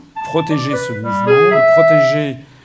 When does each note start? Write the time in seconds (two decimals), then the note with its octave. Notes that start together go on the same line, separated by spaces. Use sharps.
0.16 A5
0.50 D5
0.73 B4
1.04 G3
1.27 G#4
1.51 E5